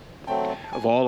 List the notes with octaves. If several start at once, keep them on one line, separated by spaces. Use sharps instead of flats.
F#3 A3 C4 G5 A5
A5
G#5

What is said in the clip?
of all